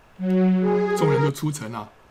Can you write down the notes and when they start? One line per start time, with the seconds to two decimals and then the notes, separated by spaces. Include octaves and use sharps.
0.18 F#3
0.60 G#4
0.95 A#4